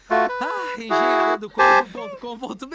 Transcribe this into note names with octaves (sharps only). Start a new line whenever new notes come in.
A3 F4 F#4
B4
E4 F#4 G#4
G4 C5 G#5 A5